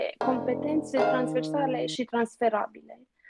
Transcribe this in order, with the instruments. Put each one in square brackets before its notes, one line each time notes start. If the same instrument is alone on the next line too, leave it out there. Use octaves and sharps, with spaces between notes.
[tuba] F1 [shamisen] A#3
[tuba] D#3 [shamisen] G#3 C4 F5